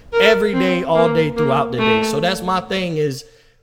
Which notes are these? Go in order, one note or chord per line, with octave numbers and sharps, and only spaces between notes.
A#4
C4
A#3
A#3
A3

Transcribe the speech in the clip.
every day, all day, throughout the day. So that's my thing is,